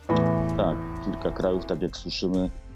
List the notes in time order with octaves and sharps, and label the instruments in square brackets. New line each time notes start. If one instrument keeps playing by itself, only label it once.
[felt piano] E2 A2 E3